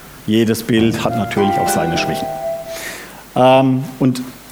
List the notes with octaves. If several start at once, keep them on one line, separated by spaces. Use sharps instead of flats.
G#1 D#2 A#2
A#2 F5
D#4 F4 G4 G5 B5 C6
G3 G#3 C5 D5 F#5 G5
D#3 G3 E5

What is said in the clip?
Jedes Bild hat natürlich auch seine Schwächen. Ähm, und